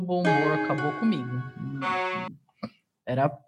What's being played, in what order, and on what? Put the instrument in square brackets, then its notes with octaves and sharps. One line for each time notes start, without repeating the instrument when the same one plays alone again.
[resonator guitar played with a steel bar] D#4 G#4 C#5
F#4
[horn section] F#3